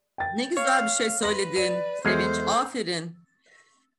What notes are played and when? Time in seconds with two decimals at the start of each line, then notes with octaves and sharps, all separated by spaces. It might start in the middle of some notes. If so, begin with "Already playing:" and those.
0.18 G5 A6
0.57 C#5 F5
1.23 B4 C6 A#6 F#7
1.56 D5 D#7
2.05 E2 G#3 A4 C5 F6 G#6 C7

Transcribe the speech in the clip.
Ne güzel bir şey söyledin Sevinç. Aferin.